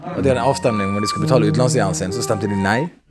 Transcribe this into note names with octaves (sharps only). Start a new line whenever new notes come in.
F#2
A#5
D6
D#3
G4
A#5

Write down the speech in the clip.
At de hadde en avstemning om de skulle betale utenlandsgjelden sin, så stemte de nei.